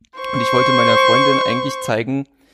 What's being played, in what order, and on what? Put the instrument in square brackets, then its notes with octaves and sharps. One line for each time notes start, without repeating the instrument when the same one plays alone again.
[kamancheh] C5 C#6